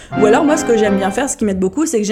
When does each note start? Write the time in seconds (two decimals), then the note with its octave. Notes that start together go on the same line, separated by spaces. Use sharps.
0.11 C3 F3 C4 F5
0.47 D3 G#3 C4 G5
0.84 G#2 G3 C4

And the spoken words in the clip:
Ou alors, moi, ce que j'aime bien faire, ce qui m'aide beaucoup, c'est que j'ai